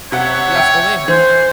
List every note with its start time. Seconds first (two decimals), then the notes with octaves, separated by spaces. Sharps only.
0.12 C3 C#5 F#5
0.55 E5 F#5 G5
1.08 E3 C5